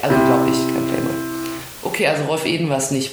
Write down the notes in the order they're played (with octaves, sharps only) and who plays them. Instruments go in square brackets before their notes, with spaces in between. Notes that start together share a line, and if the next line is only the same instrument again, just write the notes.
[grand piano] C3 [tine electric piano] E4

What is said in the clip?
also glaube ich, kein Playboy. Okay, also Rolf Eden war es nicht.